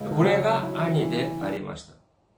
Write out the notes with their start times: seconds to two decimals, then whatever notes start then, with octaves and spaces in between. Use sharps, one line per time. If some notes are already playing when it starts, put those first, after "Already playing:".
Already playing: C#2
0.11 D3
0.23 C#3 F#3
0.62 E4
1.02 E3
1.42 D4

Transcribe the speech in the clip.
これが兄でありました。